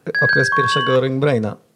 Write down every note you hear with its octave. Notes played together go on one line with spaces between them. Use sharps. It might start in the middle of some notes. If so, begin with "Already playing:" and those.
G#6
G6
C#6
F#7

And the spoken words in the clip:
okres pierwszego Ring Braina.